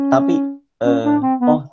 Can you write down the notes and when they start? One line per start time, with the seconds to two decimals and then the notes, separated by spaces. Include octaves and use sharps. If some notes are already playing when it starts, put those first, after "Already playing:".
Already playing: C#4
0.85 C#4
1.04 D4
1.21 C4
1.40 B3